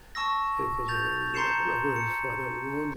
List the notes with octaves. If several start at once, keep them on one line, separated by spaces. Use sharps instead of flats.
A5 C#6 E6 A#6
G6 A6 F7
A#5 C6 G6 C7 C#7 E7
C#7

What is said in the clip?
que j'ai réalisé pour la première fois dans le monde.